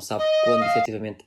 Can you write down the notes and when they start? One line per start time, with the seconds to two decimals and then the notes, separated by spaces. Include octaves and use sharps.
0.18 D#5
0.60 F5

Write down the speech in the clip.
sabe quando efetivamente